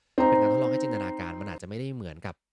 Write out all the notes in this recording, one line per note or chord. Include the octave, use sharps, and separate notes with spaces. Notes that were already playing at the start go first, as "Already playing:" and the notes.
C4 D#4 A#5